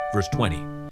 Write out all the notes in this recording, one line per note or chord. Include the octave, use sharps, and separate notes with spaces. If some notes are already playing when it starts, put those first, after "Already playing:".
Already playing: D5 F#5
D3